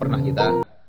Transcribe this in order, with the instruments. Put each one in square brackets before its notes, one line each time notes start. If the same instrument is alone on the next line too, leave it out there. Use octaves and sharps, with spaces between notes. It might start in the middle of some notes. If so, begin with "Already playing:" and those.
Already playing: [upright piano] E1 D#2 C#3
C3 F3 A#4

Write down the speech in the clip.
pernah kita